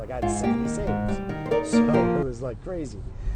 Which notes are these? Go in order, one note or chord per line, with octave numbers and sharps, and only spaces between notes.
G#2 F4
A#3 G4
D#3
G#2
G3
D#3
C5
D#4 A#4 D5
A#3 A#4 D5
F3 G4 A#4